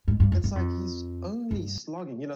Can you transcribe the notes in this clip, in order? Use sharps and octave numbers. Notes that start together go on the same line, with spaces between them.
G#2
G2
F2
G2
F2
G2